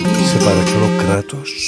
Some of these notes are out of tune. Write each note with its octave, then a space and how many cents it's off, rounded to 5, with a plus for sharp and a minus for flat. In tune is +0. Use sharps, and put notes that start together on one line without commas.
F3 +20